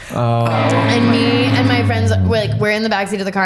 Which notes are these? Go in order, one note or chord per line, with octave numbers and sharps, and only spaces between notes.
C#3 C4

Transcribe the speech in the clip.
Oh, and me and my friends we're like we're in the backseat of the car